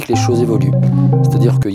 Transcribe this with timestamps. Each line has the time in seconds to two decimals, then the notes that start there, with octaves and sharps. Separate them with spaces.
0.13 A2 C4
0.34 D#3
0.53 C3
0.73 F#3
0.92 C3 C#4
1.12 D#3 C4
1.33 C3 C4